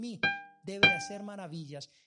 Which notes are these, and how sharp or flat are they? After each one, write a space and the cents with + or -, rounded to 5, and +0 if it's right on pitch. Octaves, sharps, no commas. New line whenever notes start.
G5 +35
G5 +15